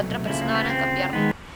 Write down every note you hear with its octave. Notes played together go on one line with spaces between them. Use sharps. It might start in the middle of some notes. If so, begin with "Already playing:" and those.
Already playing: C2 B2 F#3 A3
D2 C#3 F3 A#3 E4
A#3
B3
C4
D#3 G#3 B3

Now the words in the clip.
otra persona van a cambiar